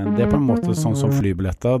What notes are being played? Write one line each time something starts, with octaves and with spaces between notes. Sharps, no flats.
G#3
A#3
F3
D#3
C#3